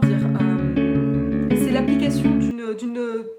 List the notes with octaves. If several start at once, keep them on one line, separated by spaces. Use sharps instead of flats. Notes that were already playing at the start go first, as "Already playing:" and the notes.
C#3 A3 C#4
C#3
C#3 A3 C#4
D2
D2 A3 C#4
C#3
D2
D2
D2 G#3 B3
C#4
D2 G#3 B3
D2 A3 C#4
C#3
D2 A3 C#4